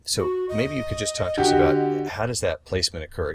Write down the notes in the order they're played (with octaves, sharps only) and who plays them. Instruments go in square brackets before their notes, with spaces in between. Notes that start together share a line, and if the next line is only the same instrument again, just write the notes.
[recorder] F#4
D#5
[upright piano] D3 F#4 G4